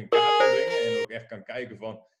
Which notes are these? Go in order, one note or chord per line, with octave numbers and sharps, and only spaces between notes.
G#4 A#4
A#4 C5
A#4